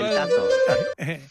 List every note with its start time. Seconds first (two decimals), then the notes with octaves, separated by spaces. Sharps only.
0.10 D5
0.29 B4
0.49 C5
0.67 D5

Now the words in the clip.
vas a- tato, el tato.